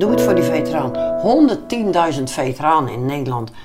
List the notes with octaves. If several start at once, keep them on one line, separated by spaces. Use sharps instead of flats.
B2 B3 E4 C#5
B4
C#5
E5